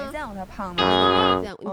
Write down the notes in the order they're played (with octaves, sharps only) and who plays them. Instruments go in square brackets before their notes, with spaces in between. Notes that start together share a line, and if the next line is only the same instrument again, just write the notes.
[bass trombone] F#2 [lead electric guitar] G#4